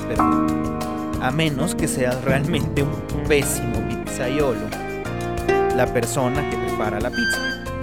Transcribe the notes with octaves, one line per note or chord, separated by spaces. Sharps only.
D#2 D#4 F#5 C6 C#6 E6
A#3
D#2 B2 E3 A3
F#1 A2 A3
B1 D3
G4
F#4
G6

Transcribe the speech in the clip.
perder, a menos que seas realmente un pésimo pizzaiolo, la persona que prepara la pizza,